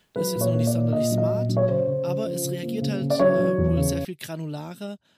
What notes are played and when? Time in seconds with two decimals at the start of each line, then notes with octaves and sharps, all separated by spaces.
0.16 F#3 B4
0.35 A#2
0.41 C#5
0.55 A#3
0.67 D5
0.73 A#2
0.92 A#2 D#5
1.11 F#3
1.18 D#5
1.29 A#2
1.49 F#3
1.57 C#5
1.68 C#3 C5
1.87 C#3
2.06 C#3
2.25 F3
2.44 C#3
2.62 A#3
2.81 C#3
3.01 C#3
3.10 D5
3.19 F#3 C#5
3.39 F#3
3.58 E2
3.76 C#3